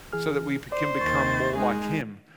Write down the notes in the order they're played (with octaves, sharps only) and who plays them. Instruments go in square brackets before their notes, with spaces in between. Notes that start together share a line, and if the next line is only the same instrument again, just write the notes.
[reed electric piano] E3 G#4 F6
[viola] C5 [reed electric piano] D5
[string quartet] D#2 D#3 A6 [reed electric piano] C#6
[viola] G#3 [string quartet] D#4 G#4